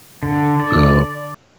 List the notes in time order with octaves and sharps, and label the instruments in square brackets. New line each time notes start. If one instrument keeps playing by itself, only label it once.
[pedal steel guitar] D3
D5